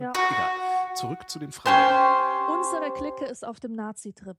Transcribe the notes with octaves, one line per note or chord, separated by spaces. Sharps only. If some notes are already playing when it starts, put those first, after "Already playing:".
F#4
C#4 G4 C5